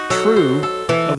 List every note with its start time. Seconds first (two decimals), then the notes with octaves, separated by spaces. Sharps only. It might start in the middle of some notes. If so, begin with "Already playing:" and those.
Already playing: D#4 F#4
0.10 F#3 A4
0.36 C5
0.63 A4
0.89 E3 A4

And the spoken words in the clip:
true of